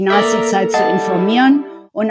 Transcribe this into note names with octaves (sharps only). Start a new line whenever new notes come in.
A#3 A4 A#4 D5 E5 A#5
G3 E4 D#5 F#5 A5 D#6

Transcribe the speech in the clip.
Nazizeit zu informieren und